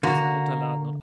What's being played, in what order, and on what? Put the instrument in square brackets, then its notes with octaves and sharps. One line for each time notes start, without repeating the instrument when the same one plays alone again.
[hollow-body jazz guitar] D3 [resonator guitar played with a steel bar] A#3 F#4